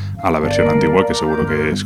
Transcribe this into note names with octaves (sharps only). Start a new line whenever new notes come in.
D4 F5
D4
D5
A#4
F5
D4
A#4 D5
A#4 A#5 D6
A#4 D6 G6
A#4 C6 F6